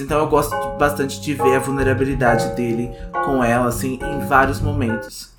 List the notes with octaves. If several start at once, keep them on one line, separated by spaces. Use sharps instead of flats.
A#2
C3
A#2
G#2
F2 G#4 C#5 G#5 C6
G2
G2
A#4 D#5 G#5 C#6
G2
G#2
D#3
C#3
C#3 D#4 A#4 C#5 G5
F3
F3
D#3
C#3
D#3
F3
D#3 F4 C5 F5 G#5 C#6
C3
A#2
G#2
G2
D#3 F4 G#4 C#5 G#5
G2
G2
G2
G2
G#2
D#4 G4 C5